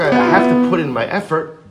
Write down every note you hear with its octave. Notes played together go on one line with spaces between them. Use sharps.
G4
B3
F4
E4
B3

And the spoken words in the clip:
I have to put in my effort.